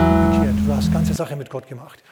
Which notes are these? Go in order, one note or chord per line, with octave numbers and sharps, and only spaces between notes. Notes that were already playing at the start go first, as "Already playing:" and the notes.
Already playing: E2 E3 F#3
G#3
G#3
G#3
E3